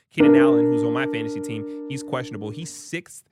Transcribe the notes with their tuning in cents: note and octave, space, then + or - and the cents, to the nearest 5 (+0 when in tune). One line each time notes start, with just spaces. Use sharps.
D4 +0 A#4 -5